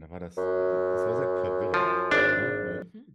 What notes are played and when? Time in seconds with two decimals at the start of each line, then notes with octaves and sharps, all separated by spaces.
0.37 F#2
1.74 F3
2.11 G#1 D4